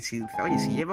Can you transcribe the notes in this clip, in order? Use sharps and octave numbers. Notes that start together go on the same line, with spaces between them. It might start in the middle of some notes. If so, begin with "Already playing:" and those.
G5
G#5
D2 C3 E3 G#3 C4 G5 A5